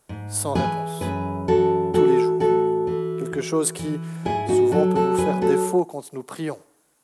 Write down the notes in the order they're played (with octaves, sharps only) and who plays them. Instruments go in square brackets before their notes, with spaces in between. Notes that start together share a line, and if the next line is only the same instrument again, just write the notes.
[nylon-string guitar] G#2
E3 G#4 B4
F#2 G#4 B4
E3 F#4 A4
E3 F#4 A4
A2 F#4 A4
E3
E3
E3
G#2 E4 G#4
D#4 F#4
F#3 F#4 A4
F#4 A4
F#3 G#4 B4
F#4 A4